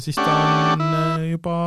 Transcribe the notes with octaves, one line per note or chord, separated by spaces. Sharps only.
A3 C#4 D4 G4 F#5
E4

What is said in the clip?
siis ta on juba